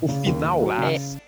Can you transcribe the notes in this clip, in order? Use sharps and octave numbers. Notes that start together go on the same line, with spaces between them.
C#3
D#2
D#2
F#3
C#3